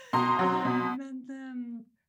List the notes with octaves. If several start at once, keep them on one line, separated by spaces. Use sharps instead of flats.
B2 A#5 C6
F#3
B2